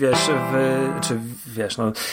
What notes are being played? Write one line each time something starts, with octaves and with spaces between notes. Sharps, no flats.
E3 G3 E4 G4 C5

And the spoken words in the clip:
wiesz, w, czy wiesz, no,